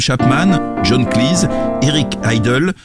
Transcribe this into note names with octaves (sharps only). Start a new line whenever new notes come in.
A#2 D4 F4
A#3 D4 F4
G3 D4 F4
C4 D4 E4
A#2
C4 E4
A#3
G3
D4